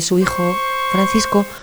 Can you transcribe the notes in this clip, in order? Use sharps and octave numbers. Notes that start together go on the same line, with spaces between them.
C5 C#6